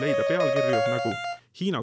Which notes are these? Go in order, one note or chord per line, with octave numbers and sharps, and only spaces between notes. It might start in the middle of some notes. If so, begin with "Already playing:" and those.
Already playing: D#5
C#5
D#5
D#5
F5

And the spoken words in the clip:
leida pealkirju nagu Hiina